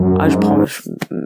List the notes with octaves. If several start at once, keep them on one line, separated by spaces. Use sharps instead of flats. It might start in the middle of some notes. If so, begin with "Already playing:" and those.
Already playing: F#2
G#2